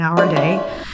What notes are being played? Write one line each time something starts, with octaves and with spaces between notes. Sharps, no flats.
D3 G#3 D5
C#4 E4 F4